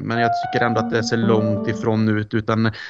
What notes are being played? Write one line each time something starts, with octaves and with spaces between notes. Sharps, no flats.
F5
F#5
A#3
G3
D5
A3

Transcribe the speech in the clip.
Men jag tycker ändå att det ser långt ifrån ut utan